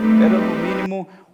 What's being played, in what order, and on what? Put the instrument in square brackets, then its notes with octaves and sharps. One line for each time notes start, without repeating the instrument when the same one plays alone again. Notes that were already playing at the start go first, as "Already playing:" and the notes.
Already playing: [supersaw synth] G3 C4 D#4 G4 B4 [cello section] A3